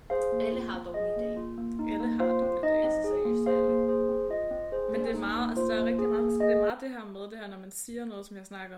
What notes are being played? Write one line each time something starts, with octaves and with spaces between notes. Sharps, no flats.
G#4 C5 F5
A#3
F4
C4
G#4 D#5
A#3
F4
A#3
D#4
A#3
F4 C5 F5
C4
D#4 D#5
C4
G#4
A#3
G#4 C5 F5
A#3
G#4 C5
C4
F4 D#5
C4
G#4 C5
A#3
D#4
A#3
F4 C5
A#3
G#4
A#3
G#4 D#5